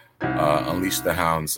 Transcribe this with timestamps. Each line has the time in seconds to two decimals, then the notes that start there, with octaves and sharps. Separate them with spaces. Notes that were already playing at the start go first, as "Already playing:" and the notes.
0.21 C2 C4 D#4 G#6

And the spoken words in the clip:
uh, unleash the hounds.